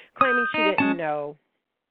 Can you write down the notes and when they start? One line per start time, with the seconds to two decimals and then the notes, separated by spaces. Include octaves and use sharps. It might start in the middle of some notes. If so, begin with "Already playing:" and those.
0.21 D#6 G6
0.54 D#4
0.78 G#3 C#4 A5